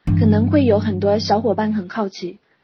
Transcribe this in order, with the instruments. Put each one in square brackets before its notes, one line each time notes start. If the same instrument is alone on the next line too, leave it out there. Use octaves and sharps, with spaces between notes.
[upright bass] G2 E3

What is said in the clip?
可能会有很多小伙伴很好奇。